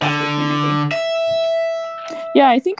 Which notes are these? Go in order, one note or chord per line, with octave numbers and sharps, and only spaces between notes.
D3
E5